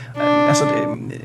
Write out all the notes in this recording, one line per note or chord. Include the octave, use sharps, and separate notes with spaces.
D4